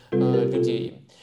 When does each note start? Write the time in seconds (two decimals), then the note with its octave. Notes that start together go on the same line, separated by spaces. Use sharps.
0.12 C3 G3 C4 F4 A4
0.33 G4 A#4
0.55 F4 A4